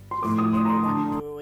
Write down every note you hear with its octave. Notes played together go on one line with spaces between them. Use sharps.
C6
A2 F3 A3 D6
D#6
C6
A#5
C6
D3 A3 A5